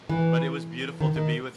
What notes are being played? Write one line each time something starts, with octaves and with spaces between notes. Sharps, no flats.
E3
D#3
D#3